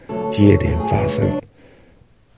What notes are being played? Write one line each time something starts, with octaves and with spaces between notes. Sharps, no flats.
D2 D3 F#3 A4
E2 B2 F#3
A2 F#3 A4
G#4
D2 C#3 E3 G#3
F#3 D4